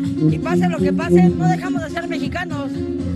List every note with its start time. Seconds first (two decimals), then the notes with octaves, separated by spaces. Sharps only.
0.19 D#3
0.50 F3
0.79 F#3
1.09 F3
1.38 E3